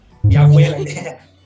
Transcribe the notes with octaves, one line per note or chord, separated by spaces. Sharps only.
G#2
F#2
D3